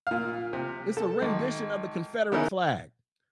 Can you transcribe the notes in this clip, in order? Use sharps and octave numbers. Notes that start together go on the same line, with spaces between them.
A#2 F5
C3
A4
G#1
D#3 B3 C#4 D#4 E4 G#4